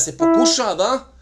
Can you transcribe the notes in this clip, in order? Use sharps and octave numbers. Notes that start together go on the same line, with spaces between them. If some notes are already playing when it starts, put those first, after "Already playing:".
E4